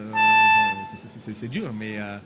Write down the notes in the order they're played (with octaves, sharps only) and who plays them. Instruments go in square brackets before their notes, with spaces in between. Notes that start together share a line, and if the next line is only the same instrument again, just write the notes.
[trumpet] A5